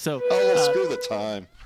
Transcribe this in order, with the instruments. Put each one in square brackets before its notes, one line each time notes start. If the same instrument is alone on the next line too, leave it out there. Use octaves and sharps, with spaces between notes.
[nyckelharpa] B4